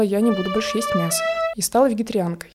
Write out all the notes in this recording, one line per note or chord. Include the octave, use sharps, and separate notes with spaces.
D5
D5
E5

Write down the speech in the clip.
я не буду больше есть мясо. И стала вегетарианкой.